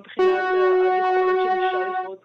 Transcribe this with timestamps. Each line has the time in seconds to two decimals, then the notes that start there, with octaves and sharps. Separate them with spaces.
0.19 F#4